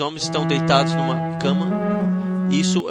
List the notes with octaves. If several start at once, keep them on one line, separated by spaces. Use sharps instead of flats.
E3
F#3
G#3
F#3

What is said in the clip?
homens estão deitados numa cama. Isso